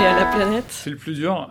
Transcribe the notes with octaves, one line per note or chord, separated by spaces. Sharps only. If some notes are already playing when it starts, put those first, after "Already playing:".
Already playing: B3 E4
A4
G#4